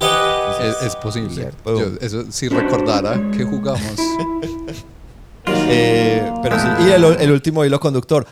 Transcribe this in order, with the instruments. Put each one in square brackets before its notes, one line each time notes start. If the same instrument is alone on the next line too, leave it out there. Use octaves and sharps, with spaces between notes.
[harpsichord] G4 B4 D#5 F#5 G#5
[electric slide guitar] C#4 D4 F#4 B4 C5
G#3 C#5
E4
[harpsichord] D#3 F#3 G3 [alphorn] A#3 [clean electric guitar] F4
[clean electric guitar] E2 A2 G#3 [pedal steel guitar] F3 E4 G6 [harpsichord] E5